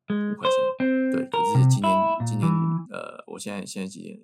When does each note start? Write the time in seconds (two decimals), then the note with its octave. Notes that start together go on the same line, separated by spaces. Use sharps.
0.10 G#3
0.45 C5
0.80 C4
1.34 A#4
1.55 C3
1.84 E4
2.20 A#2
2.43 E3